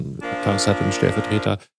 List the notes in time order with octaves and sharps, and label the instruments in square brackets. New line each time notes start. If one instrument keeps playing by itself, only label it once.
[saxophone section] A#2 F3 A#3 D4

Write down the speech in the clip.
Abteilungsleiter und dem Stellvertreter,